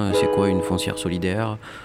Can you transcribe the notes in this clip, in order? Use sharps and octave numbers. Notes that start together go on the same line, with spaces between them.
D#4 G#4 B4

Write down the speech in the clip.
Euh, c'est quoi une foncière solidaire?